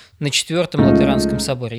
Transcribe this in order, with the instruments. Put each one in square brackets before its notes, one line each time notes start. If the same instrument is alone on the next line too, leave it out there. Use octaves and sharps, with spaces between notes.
[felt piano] C#2 [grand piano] F3 A3 D#4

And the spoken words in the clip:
на Четвертом Латеранском соборе.